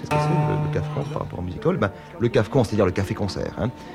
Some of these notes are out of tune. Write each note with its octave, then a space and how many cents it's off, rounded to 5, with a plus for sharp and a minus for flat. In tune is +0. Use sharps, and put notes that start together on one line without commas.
D3 +35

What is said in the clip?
Qu'est-ce que c'est, le, le Kafka par rapport au musical? Ben, Le Kafka, c'est-à-dire le café-concert, hein,